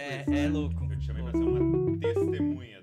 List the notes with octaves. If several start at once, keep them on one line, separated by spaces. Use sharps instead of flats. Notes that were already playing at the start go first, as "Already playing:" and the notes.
C#3
E2 D4
E3
E2
C#3
C#2
E3
C#2 E4
C#3 F#4
E4
E3 F#4
G2 E4
G2 A#4
G4
E3 E4
F#4
F#2 D4